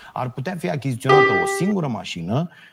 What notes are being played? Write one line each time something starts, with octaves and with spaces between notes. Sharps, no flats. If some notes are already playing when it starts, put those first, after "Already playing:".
G4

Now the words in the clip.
Ar putea fi achiziționată o singură mașină